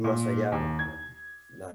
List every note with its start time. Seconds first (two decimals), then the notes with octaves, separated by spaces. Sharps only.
0.04 A#2
0.52 D#2
0.79 G#6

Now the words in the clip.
más allá, las